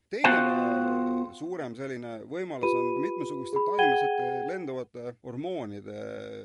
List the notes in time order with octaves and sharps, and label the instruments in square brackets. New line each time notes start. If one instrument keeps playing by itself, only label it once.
[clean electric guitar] B3 F4 F#4 C5 F5 G5
[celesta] F4 G4 B4 B5 D#7
G#4 B5
G#4 F#5 G5 G#6 D#7 G7